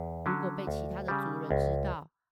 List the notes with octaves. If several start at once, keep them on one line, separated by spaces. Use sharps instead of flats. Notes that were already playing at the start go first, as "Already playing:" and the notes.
Already playing: E2
D3 F#3 C#4
D2
C#3 G3
C#2